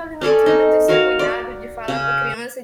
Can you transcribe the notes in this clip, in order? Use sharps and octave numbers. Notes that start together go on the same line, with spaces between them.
C#4 G#4 A4 D5
D#4
F#4 A#4 C#5 F5
D5
C#3